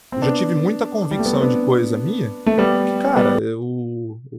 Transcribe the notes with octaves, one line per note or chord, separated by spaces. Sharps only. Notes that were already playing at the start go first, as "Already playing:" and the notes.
C4
B3 D4
G3
A3
B3
C4
B3 D4
A3
G3 B3
G3 B3